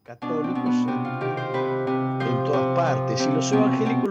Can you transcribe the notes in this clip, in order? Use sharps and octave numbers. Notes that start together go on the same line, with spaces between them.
B2 D4
C4
B2
B3
C3 C4
F4
D#3 G4
C5
C3 B4
C3
F3 C5
C3
F3
C3
B2 C4
B2 C4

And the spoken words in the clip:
católicos en, en todas partes. Y los evangélicos